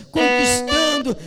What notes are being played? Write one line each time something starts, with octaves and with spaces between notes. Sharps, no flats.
B3
D5